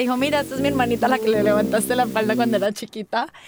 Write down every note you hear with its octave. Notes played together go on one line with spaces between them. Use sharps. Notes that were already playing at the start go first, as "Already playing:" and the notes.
F#1
A#1
A3
C2
C2
B2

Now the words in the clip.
dijo, mira, esta es mi hermanita la que le levantaste la falda cuando era chiquita